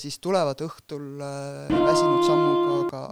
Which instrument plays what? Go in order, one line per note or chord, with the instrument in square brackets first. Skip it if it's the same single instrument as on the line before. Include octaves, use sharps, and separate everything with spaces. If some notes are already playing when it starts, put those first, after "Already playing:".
[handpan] D#4 [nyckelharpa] F4